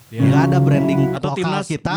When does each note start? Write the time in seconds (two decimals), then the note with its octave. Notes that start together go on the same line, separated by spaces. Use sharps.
0.19 C#2 C#3 F#3 C#4
0.74 C#2 C#3 F#3 E4
0.93 F#4